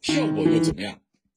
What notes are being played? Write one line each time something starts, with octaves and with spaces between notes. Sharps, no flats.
D#3
E3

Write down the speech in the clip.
效果又怎么样？